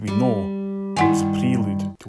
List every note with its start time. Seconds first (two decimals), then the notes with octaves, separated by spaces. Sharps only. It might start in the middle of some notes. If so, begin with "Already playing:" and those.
0.08 G3
0.97 G2 D#3 E4 F#5 G#5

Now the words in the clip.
we know it was a prelude to